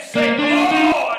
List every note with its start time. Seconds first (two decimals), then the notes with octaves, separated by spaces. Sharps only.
0.15 A#3
0.39 D4
0.71 D#4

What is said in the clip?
say, Lord,